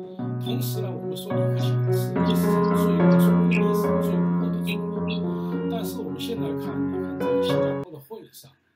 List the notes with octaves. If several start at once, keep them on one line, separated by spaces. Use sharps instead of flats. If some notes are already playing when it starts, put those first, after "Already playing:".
Already playing: F#3
B2
B2
F#3
F#3
B2 C#5
B2
F#3
F2
G#3
F2
F3 C#5
F2
G#3
F2 C#5
F3
F2
G#3
F2
F3
F#2 A#4
F#3
F#2
C#3
F#2
F#3
F#2 B4
C#3 C#5